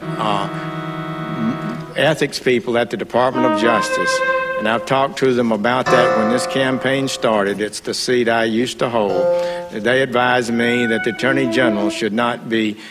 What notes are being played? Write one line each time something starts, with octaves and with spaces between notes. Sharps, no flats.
D#3 E3 F#3
D#4
C5
F3 F#3 D4 E4 F#4
F3
F#5
E4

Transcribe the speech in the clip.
uh, ethics people at the Department of Justice, and I've talked to them about that when this campaign started. It's the seat I used to hold. They advised me that the Attorney General should not be